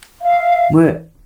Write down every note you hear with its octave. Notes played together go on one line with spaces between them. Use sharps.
E5 F5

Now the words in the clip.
Ми